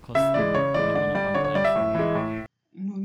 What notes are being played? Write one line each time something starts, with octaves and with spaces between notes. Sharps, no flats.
C#3 E5
E3 G#3 D5
C#3 C#5
E3 G#3 D5
D3 D5
G3 D5
D3 C#5
C#5
G3 D5
E5
A2
E3 G#3
A2